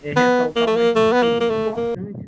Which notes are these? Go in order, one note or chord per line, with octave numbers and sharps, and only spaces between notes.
B3
A#3
A3
A#3
A3
B3
A#3
A#3
A3
A#3